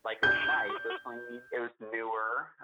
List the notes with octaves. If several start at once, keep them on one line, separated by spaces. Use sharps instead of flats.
G6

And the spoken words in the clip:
Like it was nice nice. It was clean. It was newer.